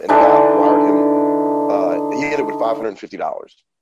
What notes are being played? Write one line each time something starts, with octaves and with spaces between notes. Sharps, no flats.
D3 E3 D4 D#4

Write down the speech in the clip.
And the guy wired him. Uh, he ended with five hundred and fifty dollars.